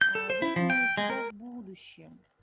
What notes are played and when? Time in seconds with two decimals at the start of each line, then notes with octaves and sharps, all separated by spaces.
0.01 G6
0.15 A4
0.30 C5
0.42 E4
0.56 F3
0.70 G5
0.97 G#3
1.10 A#4